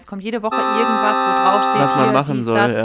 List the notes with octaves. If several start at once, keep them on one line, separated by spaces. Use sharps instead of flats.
C4 G4 A5 D#6 E6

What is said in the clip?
Es kommt jede Woche irgendwas, wo draufsteht, Was man hier, machen dies, soll, das, ja.